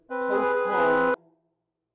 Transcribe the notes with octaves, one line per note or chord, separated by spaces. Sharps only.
C4 B4
G#4
B4
G#4
B4
C4